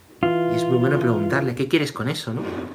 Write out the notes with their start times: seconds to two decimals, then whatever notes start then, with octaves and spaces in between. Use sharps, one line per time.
0.23 E3 F4
0.84 E3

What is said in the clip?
Y es muy bueno preguntarle, ¿qué quieres con eso, no?